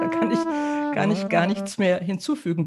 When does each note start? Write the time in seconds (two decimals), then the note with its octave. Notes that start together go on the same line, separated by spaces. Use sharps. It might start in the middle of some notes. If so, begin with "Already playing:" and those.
Already playing: E4
0.44 E4
0.52 D4
0.95 D3
1.07 E3
1.17 G3
1.29 A3
1.41 G3
1.54 G3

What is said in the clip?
Da kann ich, kann ich gar nichts mehr hinzufügen.